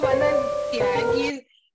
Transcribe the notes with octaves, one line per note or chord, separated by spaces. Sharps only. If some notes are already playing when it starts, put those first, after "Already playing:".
C5
C#5
D5
B4
A#4
B4